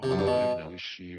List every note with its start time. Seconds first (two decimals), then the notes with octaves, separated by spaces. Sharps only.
0.03 C3
0.11 F#2
0.19 G2
0.27 B2